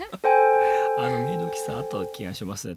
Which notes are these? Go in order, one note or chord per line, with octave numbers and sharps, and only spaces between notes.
A4 C5 G5 G#5